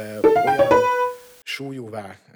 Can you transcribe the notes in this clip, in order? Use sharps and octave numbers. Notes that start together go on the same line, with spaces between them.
A4
F5
G5
C#5
B4